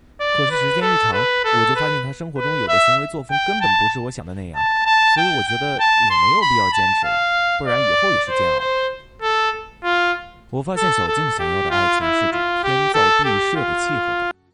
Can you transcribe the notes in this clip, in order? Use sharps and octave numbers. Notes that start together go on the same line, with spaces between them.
D5
B4
A4
B4
A4
B4
B4
E5
G5
A5
A5
A5
G5
G5
A5
C6
B5
A5
F5
D5
C5
C5
A4
F4
A4
A4
G4
F4
E4
F4
G4
A4
G4
F4